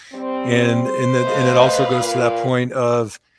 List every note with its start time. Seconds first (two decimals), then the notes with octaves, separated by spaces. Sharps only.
0.13 G3 C4
0.87 C5
1.23 A3 B4 D#5 F5
1.96 A#2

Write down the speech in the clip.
and and then and it also goes to that point of